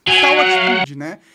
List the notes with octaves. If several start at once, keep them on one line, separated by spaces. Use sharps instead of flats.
F#3 G#5
F#5
F5
F#5